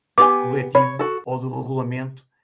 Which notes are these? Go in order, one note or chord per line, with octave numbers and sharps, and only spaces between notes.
B3 G4 G#5 D6
C#5 B5
F#4 A4